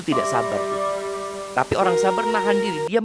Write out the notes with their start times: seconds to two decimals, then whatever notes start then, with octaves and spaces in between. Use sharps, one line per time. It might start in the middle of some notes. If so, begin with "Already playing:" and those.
0.12 G3 E5 C6 D6
1.82 F#4 A#4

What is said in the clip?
tidak sabar dia. Tapi orang sabar nahan diri, dia